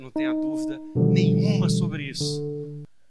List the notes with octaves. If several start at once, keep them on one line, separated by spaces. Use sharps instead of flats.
D#4
B2 D3 D#3 F3 G3
D3